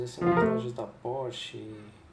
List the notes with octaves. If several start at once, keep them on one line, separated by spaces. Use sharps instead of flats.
F3
F4
F3
A#4
A3